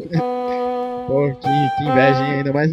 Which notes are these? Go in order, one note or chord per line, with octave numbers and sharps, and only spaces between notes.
B3
G5
C4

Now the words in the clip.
Pô, que, que inveja, hein? Ainda mais